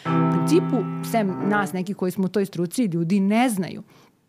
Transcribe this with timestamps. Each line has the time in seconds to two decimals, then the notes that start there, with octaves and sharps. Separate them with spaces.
0.05 C3 E3
1.29 C3
1.40 D3